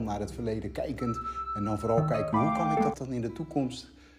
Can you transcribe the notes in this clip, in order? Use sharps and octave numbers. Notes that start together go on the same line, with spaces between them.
E6
D#3
C#5 D#5
A3 F5 G5 B5 D6
G#3 A#3 A4